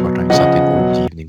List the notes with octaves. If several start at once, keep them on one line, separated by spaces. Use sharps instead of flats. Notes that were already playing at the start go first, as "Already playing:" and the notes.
Already playing: B2 F#3
C#3 F3 D#5 F#5
B2 F#3